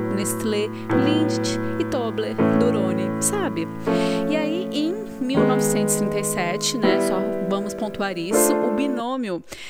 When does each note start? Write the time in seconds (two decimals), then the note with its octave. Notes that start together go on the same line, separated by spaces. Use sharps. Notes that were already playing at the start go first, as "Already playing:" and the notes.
Already playing: A2 F#3 B3
0.89 A2 F#3 B3
2.38 A2 E3 A3 C#4
3.87 F3 A3 C#4
5.34 D#3 G#3 B3
6.83 G3 B3 E4
8.31 A3 D4 F4 A4 C5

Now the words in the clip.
Nestlé, Lindt e Tobler, Duroni, sabe? E aí, em 1937, né, só vamos pontuar isso, o binômio